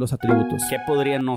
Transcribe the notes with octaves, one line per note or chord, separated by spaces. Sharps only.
F#5
B3 F#4 A#4 F5 G#5
F#5
G#5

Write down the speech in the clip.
los atributos. ¿qué podría no